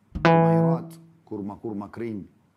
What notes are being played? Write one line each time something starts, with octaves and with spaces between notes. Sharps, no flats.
D#3
E3